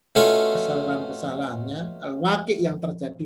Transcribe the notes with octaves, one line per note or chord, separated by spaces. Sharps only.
B2 A3 C#4 F4 A4 C#6